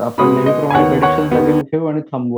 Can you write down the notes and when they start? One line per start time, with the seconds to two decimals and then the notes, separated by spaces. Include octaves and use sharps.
0.18 B2 G#3 B3 B5 D#6
0.46 D#5
0.70 G#5
0.74 D#2 D#3 B3 C#5 F#5
1.02 C#5 F#5
1.31 D#2 D#3 B3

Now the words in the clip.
आपण नेहमीप्रमाणे प्रेडिक्शनचा गेम खेळू आणि थांबू.